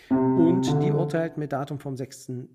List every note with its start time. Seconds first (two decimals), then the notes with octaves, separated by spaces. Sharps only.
0.11 C3
0.39 C3
0.67 D3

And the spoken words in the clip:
Und die urteilt mit Datum vom 6.